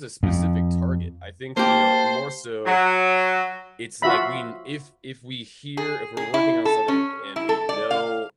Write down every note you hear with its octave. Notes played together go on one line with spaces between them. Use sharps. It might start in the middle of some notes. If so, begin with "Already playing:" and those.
F2
A#3 G4 C5 A5
F#3
F4 F#4 E5 B5
G#4
G#4
E4
A4
C#4
E4
A4
D5
F5